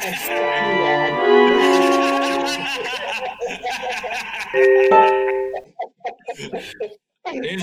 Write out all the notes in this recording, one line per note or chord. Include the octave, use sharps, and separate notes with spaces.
D3 D4 F4 D5 B5
B3 F4 F#4 G#4 B5
C#4 F4
G4 C5 A#6
A4 D#5 A5